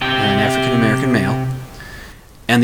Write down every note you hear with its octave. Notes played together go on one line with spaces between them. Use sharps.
C3 G4